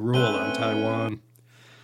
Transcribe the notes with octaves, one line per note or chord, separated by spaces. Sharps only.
A3 C4 C#4 B4 F#6 D#7 G7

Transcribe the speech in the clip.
rule on Taiwan.